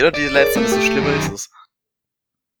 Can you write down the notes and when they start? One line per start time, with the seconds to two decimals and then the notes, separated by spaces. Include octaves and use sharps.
0.14 D5
0.35 G#4 A#4 C#5
0.56 A3 A#3
0.72 G4
1.01 F#2 D#3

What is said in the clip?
öder die Leute sind, desto schlimmer ist es.